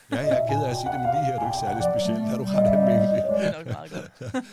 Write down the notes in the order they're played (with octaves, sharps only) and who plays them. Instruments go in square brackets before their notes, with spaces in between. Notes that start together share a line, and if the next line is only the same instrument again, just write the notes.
[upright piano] D#5
[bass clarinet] B2
[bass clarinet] A#2 [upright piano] E5
[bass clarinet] A2
[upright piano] G#5
[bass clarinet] A#2
[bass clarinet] B2 [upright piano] G5
[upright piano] F#5
[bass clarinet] C3 [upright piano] F5
[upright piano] G#5
G5
G5
F#5
[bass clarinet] F3 [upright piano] D5
[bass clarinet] F#3
A3
A3
G3
[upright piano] D#5
E5
D#5
E5
D#5
D#5
C#5
[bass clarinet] G#3 [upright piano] D5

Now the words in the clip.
Ja, jeg er ked af at sige det, men lige her er du ikke særlig speciel. Der er du ret almindelig. Det er nok meget godt.